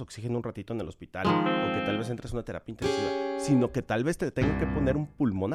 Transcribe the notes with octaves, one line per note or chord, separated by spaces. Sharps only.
D#3 F3 G#3
C4
C#4 G4 G#4
C2 G2 A#2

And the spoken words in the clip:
oxígeno un ratito en el hospital o que tal vez entres a una terapia intensiva, sino que tal vez te tengo que poner un pulmón